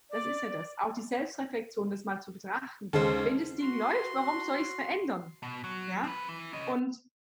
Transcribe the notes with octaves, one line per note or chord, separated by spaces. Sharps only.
D5
D#2 C#3 G#3 A4 C5
F#4 C6
B2
F#3
C4 B4
E3
C#4 D#5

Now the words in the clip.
Das ist ja das. Auch die Selbstreflexion, das mal zu betrachten. Wenn das Ding läuft, warum soll ich es verändern? Ja. Und